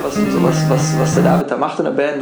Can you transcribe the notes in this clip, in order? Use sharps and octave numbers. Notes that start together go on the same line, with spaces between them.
G#3
G3
F3
D#3
D3
D#3
D3 F3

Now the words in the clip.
was, was, was, was der David da macht in der Band.